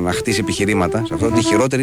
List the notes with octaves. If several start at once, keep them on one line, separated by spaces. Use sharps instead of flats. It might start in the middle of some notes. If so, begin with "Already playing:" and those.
A4
G4
E4
G4
A4
G4
E4
E4
D4
E4
E4